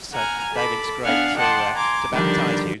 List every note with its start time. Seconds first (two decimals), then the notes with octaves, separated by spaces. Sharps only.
0.13 F#5 G#5 A#5 F6
0.54 A4 B5 D6
1.04 B3 D4 F5 F#5 G#5
1.36 D#5 F#5 G5 A5 C6 D6
1.74 G#5 A#5 C6 D6
2.11 D3 D#3 F3 G3 D4